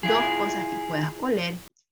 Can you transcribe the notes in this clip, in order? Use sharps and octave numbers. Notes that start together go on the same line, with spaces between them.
E4 F4 G#4